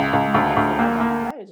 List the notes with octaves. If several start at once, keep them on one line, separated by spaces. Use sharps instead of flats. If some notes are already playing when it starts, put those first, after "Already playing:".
Already playing: C#2
C#2
D2
D2
A#3
A#3